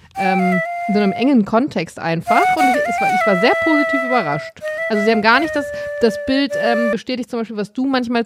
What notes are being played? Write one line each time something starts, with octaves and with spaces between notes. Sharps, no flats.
G5
F5
E5
F5
F5
F#5
F#5
D5
F5
G5
F#5
E5
D#5
E5
E5
F5
F5
D#5
D5
D5